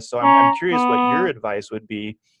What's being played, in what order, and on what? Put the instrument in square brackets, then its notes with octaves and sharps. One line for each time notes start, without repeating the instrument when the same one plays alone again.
[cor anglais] C#4 [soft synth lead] A#5
[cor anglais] B3